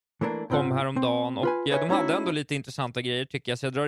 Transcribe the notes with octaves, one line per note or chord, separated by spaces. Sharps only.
E3 A3 A#3 D4
B1 G#2 C4 F4 F#5
C4
F4 B4 G#5
B4 C#5 D#5 E5 G#5
A3 C#4 D#4 E4 F#4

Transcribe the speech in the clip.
kom häromdagen och eh, de hade ändå lite intressanta grejer tycker jag, så jag drar